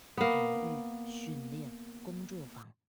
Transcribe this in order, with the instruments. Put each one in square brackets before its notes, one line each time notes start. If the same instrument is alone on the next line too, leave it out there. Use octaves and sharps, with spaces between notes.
[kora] A#3 B3